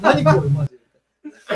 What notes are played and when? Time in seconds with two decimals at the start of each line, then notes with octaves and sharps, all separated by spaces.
0.14 D#3
0.30 D3
0.45 C#3